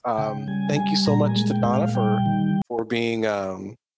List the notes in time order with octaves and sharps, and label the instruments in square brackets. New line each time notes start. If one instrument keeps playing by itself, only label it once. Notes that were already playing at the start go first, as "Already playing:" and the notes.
[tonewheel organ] C#3 G5
G3 G#5
G3 G#5
A#2 A#5
G#5
G#3
G5
A#2
F5
G3 G5
D#3